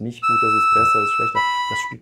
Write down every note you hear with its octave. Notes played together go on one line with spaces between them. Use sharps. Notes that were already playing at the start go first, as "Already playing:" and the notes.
E6
B5